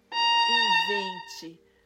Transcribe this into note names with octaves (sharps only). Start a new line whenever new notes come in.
A#5